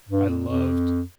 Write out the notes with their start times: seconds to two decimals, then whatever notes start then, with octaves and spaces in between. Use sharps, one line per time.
0.09 G2
0.29 F2
0.49 F2